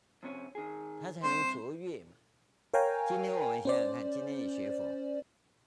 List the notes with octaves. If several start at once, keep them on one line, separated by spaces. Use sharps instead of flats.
F2 C3 C#4
D#3 G#4
G2 C3 C5
A#4 C#5 F5 G5 G#5 A#5
C#4 C5 D5